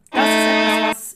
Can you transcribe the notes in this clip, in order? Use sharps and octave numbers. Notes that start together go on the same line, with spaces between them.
A3 D#4